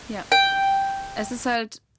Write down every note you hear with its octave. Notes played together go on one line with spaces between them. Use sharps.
G5